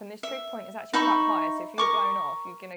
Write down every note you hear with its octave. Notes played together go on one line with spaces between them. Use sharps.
E5
D#4 E5 B5 C#6
A#4 C#6 D6